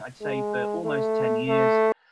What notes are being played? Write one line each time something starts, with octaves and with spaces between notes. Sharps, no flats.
G#3
A3
A3